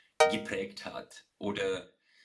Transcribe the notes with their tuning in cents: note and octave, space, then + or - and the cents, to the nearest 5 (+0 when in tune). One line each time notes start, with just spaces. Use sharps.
A#4 +0 D#5 +0 G5 -35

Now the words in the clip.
geprägt hat oder